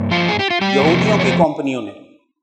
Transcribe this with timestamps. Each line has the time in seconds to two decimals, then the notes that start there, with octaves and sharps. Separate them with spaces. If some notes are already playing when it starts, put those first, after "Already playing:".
Already playing: G2 G3 A#3
0.11 F3 F4
0.28 G#4
0.39 G4
0.50 F4
0.61 G3 G4
0.81 F2 C3 F3 A#3
1.19 C#5
1.26 C5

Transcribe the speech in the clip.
یہودیوں کی کمپنیوں نے۔